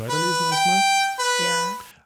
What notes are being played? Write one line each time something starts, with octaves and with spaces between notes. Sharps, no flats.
B4
G5
B4